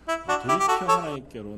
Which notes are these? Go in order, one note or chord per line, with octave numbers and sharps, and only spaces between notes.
E4
D4 F#4
E4 G4
G4
F#4 A4
A4 C#5